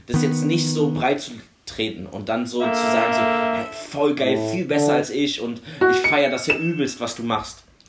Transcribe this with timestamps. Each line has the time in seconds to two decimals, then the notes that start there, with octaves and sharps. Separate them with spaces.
0.14 D#3 B3
2.61 D3 A#3 A4 E5
4.21 A2
4.72 D3
5.81 F#4
6.04 C#7
6.50 E7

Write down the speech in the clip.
das jetzt nicht so breit zu treten und dann so zu sagen, so, ja, voll geil, viel besser als ich und ich feiere das ja übelst, was du machst.